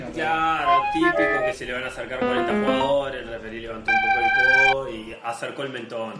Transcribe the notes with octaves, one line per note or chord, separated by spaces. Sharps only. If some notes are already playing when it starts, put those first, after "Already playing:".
F5 C6
G#5
F4
G#4 D5 E5 G5
D#5 G5
B3
F4
G#3
C4
A#5
G5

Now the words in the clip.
Claro, típico que se le van a acercar 40 jugadores, el referí levantó un poco el codo y acercó el mentón.